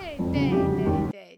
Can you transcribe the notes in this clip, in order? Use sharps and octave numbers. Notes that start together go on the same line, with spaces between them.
F2
C#3 F#3
F2 G4
C#3 F#3
D#2